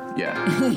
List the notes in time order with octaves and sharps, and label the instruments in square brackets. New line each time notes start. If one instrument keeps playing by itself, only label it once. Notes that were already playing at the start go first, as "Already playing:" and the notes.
Already playing: [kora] C4 F4
C5
A#2 G#3 F4 A#4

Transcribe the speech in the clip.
Yeah.